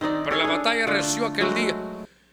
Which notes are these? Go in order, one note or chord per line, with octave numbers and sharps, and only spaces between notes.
D#3 C4 D#4 D5
C#4 A4 C#5
D4 G#4
D3 A3 D4 F4
F#3 G#3 A3 F#4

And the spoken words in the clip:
Pero la batalla reció aquel día.